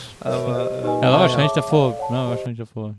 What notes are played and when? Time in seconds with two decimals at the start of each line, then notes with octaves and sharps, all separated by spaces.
0.25 A#4 C#5 E5
0.55 G4 C5 D#5
0.83 D#4 G4 B4 D#5 G#5
1.12 A4 C5 E5 A5 C#6
1.41 G#4 C#5 E5 A5 D6
1.70 A4 D5 F5
1.99 C#5 F#5 A5
2.27 G4 C5 D#5